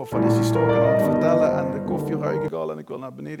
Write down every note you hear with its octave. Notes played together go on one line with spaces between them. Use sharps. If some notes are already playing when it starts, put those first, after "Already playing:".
Already playing: A4
A#1 A2 G3
A#4
D5
D#5
G1 G2 D#3 G3
C5
D#2 D3 G3
A#4